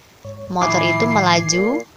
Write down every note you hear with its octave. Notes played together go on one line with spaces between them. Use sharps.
G#2 C#5
A2 D#3 F3 E4 G#5 D6 C7
A#2 A#4